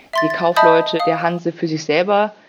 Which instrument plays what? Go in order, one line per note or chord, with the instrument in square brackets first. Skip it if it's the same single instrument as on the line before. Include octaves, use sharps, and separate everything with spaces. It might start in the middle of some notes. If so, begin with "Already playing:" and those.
[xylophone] E5 C6 A6
A6
D#5 E5 A5 B5 D#6 G6
F5 D#6